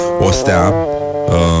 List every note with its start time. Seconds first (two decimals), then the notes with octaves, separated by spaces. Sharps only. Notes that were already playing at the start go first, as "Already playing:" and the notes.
Already playing: F3
0.34 C3
0.43 C#3
0.52 D3
0.62 D#3
0.71 E3
0.85 D3
1.00 D3
1.13 D3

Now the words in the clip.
o stea uh,